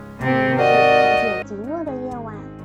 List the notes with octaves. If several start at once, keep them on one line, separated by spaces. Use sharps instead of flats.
C3 C4
F#4 A#4 D5 D#5